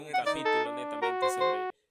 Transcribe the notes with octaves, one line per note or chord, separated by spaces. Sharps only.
F#5
D#4 D5
A4
D4
F#4 A#4
C5
C5